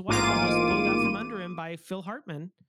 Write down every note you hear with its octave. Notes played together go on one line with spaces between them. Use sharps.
A1 G#2 A#3 F4 D6 D#7